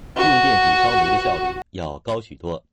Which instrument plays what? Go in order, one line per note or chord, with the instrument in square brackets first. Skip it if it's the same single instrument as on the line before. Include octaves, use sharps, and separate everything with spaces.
[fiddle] F#4